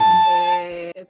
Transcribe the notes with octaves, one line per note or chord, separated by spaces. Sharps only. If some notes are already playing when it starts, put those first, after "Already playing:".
Already playing: A5